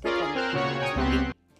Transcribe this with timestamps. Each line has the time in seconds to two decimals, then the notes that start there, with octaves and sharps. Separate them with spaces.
0.04 C#4 F4 G#4 A#4 D5
0.22 G#4
0.35 C4 A#4 C5 F6 F#6 E7
0.53 A#2 C#3 F#4 C#5 F#5 C#6
0.80 C#5 G5 G#5 A#5 C#6 D#6
0.96 C#2 B3 C4 G4 C6 F#6